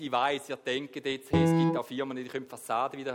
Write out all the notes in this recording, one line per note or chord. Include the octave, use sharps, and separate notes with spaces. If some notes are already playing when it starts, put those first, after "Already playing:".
E3